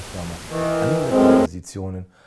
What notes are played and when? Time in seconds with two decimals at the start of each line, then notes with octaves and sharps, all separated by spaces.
0.49 D#3 E3
1.11 F#2 A2 G#3 C4